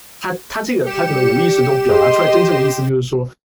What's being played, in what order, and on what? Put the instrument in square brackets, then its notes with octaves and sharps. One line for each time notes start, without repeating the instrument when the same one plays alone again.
[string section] G3 C#7 [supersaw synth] G4 E7
[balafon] G#4 [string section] D#5 C6